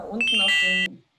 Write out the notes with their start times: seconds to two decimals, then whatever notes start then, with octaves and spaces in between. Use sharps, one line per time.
0.21 E7
0.28 G7
0.34 F7
0.41 G7
0.48 B6